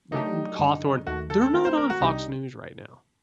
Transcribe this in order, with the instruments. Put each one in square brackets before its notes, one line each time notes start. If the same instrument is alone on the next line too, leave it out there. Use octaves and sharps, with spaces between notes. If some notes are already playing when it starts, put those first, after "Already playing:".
[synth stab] D#3 F#3 A3 D4 G4 [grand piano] D#4
[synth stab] F#2 D3 G3
[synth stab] D#2 D#3 A3 [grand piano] F#4
[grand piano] A4
A4
[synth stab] D#3 A3 C4 [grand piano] A#4
[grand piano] C5
A#4
F#4
[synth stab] C2 C3 G3 D4 G4 [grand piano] D#4